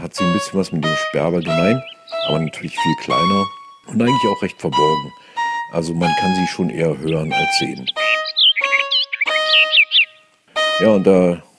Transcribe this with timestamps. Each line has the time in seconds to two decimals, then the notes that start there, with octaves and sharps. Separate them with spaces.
0.18 C#5
0.83 D#5
1.47 E5
2.12 E5
2.77 A#5
3.09 C#6
4.07 B5
4.72 B5
5.36 A#5
6.02 G#5
7.31 G5
7.96 D#5
8.62 C#5
9.26 D#5
10.56 D#5